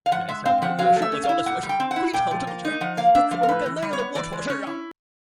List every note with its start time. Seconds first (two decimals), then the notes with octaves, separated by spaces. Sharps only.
0.06 F5
0.12 F3 F#5
0.28 G#3 E5
0.45 C4 F5
0.62 F3 F#5
0.79 F#3 F5
0.96 A3
1.02 E5
1.12 C#4
1.24 F5
1.29 E4
1.46 A#2 F#5
1.63 G3
1.69 G5
1.80 C4
1.91 F#5
1.96 E4
2.13 A#2 G5
2.31 F3
2.47 A#3
2.65 D#4
2.81 F3 F#5
2.97 A#3 F5
3.15 D4 E5
3.31 F3 F5
3.43 A#4
3.48 A2 B4
3.66 E3
3.82 G3
3.93 C#5
3.99 B3
4.15 E3 D5
4.33 G#3
4.50 C#4 C#5
4.67 E4